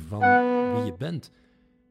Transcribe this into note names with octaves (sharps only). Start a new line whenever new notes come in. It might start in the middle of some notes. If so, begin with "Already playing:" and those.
B3 F#5